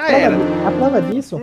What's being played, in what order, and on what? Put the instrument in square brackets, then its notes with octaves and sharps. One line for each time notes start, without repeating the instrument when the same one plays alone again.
[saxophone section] F2 D#3 [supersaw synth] C4 D4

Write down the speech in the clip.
prova era. di- a prova disso?